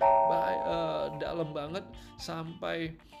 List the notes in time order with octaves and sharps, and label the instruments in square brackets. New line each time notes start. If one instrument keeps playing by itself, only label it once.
[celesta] C#5 E5 G5 A5 A#5